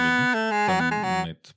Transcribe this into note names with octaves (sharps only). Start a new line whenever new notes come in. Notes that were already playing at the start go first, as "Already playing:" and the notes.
Already playing: B3
A3
G#3
F#3
B3
G#3
F#3